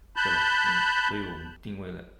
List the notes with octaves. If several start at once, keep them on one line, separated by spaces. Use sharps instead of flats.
A5 B5 F#6 G6